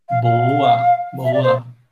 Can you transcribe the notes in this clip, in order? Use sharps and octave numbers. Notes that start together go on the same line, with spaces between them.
F5
F5
E5
D5
C5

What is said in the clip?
Boa, boa.